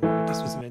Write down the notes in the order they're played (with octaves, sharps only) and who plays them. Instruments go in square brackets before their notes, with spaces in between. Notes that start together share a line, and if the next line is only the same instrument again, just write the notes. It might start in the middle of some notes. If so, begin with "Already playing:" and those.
[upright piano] E3 A3